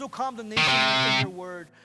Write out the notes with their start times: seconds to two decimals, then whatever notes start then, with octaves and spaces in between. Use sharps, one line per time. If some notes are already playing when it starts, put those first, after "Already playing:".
0.57 D#3
0.68 C3